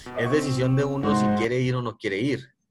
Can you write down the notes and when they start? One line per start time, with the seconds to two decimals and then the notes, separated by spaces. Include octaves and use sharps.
0.06 B2
0.26 C4 C#6
1.03 G#2 F#4 C5 C6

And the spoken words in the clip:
es decisión de uno si quiere ir o no quiere ir,